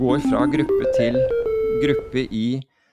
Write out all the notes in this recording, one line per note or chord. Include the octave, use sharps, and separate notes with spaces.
D4
C4
D4
D#4
G4
C5
C5
D5
C5
A#4
A4